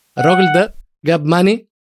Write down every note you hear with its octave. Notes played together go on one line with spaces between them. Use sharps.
F#5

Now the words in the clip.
الراجل ده جاب ماني